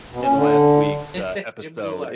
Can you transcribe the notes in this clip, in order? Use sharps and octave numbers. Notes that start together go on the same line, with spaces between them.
B2
C#4
D3